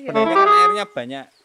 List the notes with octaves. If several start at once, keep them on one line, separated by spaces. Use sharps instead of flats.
A3
E4
G4
G#4